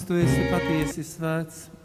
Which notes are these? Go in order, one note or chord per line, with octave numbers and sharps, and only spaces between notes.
D2 C3 C#4 A#4